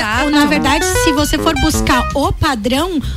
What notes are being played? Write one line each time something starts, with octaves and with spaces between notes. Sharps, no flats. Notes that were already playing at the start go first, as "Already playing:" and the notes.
C5
D4
D#3
A5
F#4
B4
F#6
G#2
G5
A2
D#5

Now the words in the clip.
ou, na verdade, se você for buscar o padrão,